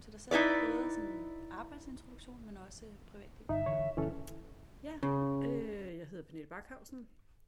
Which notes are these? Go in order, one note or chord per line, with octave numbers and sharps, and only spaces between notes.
D#4 E4 B4 D5
G1 D#4 E5
D3 E3 C#5
F#1 F2 E3 C#4 A4
C#3